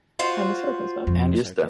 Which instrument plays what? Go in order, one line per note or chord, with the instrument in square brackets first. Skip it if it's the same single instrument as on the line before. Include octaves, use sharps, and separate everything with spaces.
[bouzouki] F4 F#4 C5
[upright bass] F2